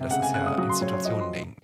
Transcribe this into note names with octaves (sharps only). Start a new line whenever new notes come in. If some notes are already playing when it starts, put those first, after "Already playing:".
Already playing: C3
C#3 F#5
G#5
C#3 F#6
D#6
F#3 D#6
C6
F#3 C#5
C#5
F3 D#5
C6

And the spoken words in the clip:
Das ist ja Institutionendenken.